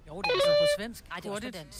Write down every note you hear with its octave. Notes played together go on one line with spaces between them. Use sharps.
G#5
B4
F#4
C#5
D5